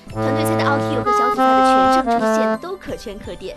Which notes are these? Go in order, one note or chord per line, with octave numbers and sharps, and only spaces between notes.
A2
G#4
C4
A#3
A3